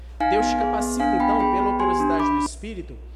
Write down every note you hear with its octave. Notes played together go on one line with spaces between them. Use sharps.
D#4 F5 G#5
B3
G#4
B3
D4 F5 G#5
B3 G5 B5
G#4 G5 B5
B3
G4 G#5 C6
D4
D4 B5 D6